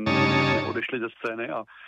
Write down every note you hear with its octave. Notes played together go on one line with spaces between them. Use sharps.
G2 C#3 D#4 C#5 A5